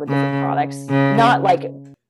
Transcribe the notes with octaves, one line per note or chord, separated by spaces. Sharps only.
C#3
C#3